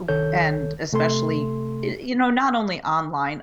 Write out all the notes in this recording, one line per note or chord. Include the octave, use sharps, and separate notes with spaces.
C2 D#3 A4 C#5 G6
C3 A3 A4 C6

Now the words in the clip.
and especially you know, not only online.